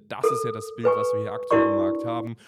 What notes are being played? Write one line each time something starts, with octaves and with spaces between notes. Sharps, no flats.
A4 A#4 D#6
A4 B4 G#5 C#6
D4 E4 F#4 A#4 D5 C#6